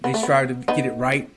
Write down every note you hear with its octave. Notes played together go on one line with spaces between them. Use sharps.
B3
A3
B3
B3 D#4